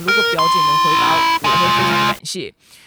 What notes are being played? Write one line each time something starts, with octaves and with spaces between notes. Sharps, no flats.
A#4
E4 C6
G#3 F4